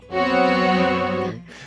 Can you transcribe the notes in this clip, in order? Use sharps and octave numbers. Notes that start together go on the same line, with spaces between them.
F#3 B3 C4 F#4 C#5